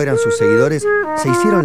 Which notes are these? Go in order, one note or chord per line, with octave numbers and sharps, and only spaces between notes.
A4
A#4
A#4
G#4
D#4
F4